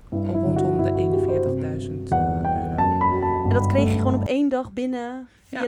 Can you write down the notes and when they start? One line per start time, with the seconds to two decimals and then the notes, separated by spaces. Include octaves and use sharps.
0.12 G2 E4
0.34 E4
0.45 D3
0.56 F#4
0.78 G1 E4
0.96 F#4
1.11 F#3 G4
1.29 C5
1.46 C3
1.78 F#3
2.11 E2 F#5
2.45 B3 G5
2.78 F#2 A5
3.01 B5
3.11 F#3
3.22 A5
3.45 G1
3.78 A3